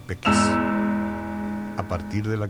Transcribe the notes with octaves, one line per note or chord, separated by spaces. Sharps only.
E2 G#2 E6 E7 F7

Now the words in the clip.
peques a partir de la